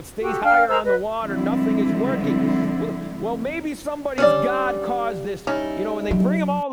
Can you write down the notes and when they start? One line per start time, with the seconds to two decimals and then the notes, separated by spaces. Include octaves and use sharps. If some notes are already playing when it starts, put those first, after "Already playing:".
0.21 F#4 G4 A4
0.43 D4 F5 G5 F6
0.69 A#4 C5 A#5 E6
0.84 B4 D#5
1.20 D3 F3 G3 G#3 C4 E4
4.18 G3 C#4 D4 D5
5.47 G3 C#4 D#4 E4
6.11 F#3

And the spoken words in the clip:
it stays higher on the water. Nothing is working. Well, well maybe somebody's God caused this, you know, and they bring them all